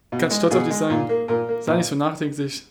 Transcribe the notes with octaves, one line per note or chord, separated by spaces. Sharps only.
B2
G#3
B2 G#4
G#3
A#2
A#3
A#2 A#4
A#3
A#2